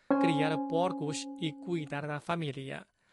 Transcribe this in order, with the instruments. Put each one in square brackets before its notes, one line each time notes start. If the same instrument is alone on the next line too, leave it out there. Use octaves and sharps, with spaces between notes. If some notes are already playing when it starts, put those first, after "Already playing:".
[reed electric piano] C#4 C5 G#5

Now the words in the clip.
criar porcos e cuidar da família.